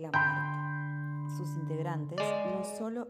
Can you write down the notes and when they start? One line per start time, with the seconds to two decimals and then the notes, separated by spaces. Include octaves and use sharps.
0.14 D3 G5 B5 C6 G6
2.18 G#3 D5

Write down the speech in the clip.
la muerte. Sus integrantes no solo